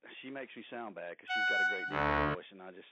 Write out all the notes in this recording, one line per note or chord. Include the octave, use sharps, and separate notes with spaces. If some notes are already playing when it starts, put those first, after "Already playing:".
F#5
D2